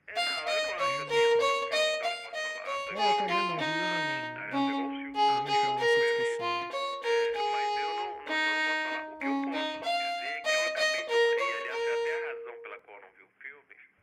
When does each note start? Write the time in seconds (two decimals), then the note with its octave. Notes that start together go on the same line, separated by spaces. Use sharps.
0.17 F5
0.48 D#5
0.79 C#5
1.10 A#4
1.41 C#5
1.73 D#5
2.04 F5
2.34 D#5
2.66 C#5
2.97 G#4
3.28 F4
3.59 D#4
4.53 C#4
5.16 G#4
5.47 G#4
5.79 A#4
6.40 F4
6.72 C#5
7.03 A#4
7.34 G#4
8.28 D#4
9.21 C#4
9.53 D#4
9.84 F5
10.46 D#5
10.77 D#5
11.09 A#4
11.39 C#5
11.71 A#4